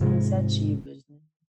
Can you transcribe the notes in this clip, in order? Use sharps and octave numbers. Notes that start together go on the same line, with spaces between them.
G#2 C3 F3 G#3